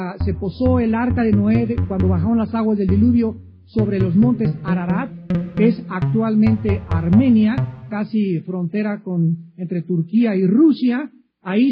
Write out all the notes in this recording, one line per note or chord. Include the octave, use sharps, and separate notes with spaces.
F2
F#2
F#2
A2
A#2
F#2
F#2
F#2
A#2
A#2
C#3
D#3
F3
F3
F#3
F3
F3
C#3
A2
F#2
F#2
A2
C3